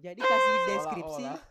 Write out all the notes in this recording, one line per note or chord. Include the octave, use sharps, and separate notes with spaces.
C5